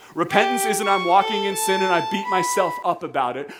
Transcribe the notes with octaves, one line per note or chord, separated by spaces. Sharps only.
G4
C#6
A4
A5
B5